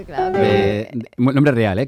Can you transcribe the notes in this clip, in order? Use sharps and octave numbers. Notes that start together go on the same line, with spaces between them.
F#4
G4
G4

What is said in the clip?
eh, claro, De, de- de- nombre real, ¿eh?